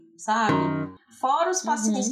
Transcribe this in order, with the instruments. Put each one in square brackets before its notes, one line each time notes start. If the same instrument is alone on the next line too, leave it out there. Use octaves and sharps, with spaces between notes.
[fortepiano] F#2 A#5 C6 [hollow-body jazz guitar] D#3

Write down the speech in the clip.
sabe? Fora os pacientes uhum.